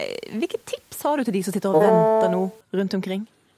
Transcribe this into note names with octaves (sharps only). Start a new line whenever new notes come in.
D#3
G#3
A3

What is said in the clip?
hvilke tips har du til de som sitter og venter nå rundt omkring?